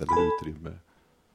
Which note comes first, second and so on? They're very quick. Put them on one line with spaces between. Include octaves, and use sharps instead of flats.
B5 G#5 A4